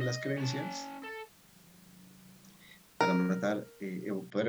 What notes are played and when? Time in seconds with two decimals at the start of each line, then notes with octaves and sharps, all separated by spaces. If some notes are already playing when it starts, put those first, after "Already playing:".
0.01 D#5
0.38 C#4 A5
1.03 A4
3.01 A#4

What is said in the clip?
de las creencias, para matar, eh, poder